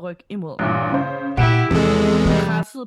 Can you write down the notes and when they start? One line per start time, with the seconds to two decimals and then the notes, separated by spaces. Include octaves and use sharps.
0.59 A1 G2 A#2
0.92 C#3 C5
1.37 A#2 D#3 E4 G4 F#5 D7 E7
1.70 E2 C3 F3 G#3 A4
2.25 E3 G3